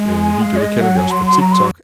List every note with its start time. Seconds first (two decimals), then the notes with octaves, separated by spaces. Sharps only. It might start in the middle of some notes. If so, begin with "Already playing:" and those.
Already playing: G#3
0.21 G#5
0.41 F5
0.56 C#5
0.61 D#5
0.80 F#3 F#5
0.96 G#5
1.11 C6
1.26 C6
1.40 A#5
1.52 C6